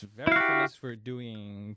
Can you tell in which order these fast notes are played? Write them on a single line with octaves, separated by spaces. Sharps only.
E4 F5 F#4 G4